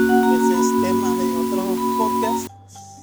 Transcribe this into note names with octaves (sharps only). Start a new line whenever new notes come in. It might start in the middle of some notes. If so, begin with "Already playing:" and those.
Already playing: A#3 C#4 F#4
F#5
A#5
A#5
B5
B5
B5
B5
A#5